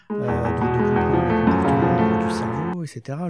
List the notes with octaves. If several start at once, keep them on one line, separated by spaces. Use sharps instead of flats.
G#3
E2
E2
B2
G#3
E2
F3
A3
F#2
C#3
F3
A3